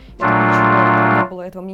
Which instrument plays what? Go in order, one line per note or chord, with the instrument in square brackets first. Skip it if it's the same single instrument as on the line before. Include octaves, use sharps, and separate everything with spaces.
[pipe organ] A#2 F#3 A3 D4 F4